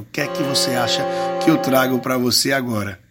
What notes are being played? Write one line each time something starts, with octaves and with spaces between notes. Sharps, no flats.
F3 C#4 G4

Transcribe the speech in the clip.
O que é que você acha que eu trago para você agora?